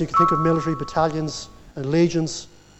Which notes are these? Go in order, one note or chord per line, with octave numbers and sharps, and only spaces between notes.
C#6 E6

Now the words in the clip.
You can think of military battalions and legions.